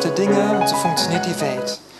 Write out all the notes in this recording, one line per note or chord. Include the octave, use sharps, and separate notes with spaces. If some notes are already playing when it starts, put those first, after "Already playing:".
Already playing: C#3 G#3 B3 B4 C#5 F#5
C#3 G#3 B3 C#5
D#5
F#5
G#5
B5
G#5
G#2 F#3 B3 G#5
F#5
D#5
B4